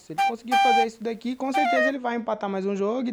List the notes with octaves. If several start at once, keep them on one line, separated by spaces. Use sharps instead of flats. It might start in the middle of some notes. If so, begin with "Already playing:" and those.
G5
G5
G5
F5
D#5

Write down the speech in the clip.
Se ele conseguir fazer isso daqui, com certeza ele vai empatar mais um jogo e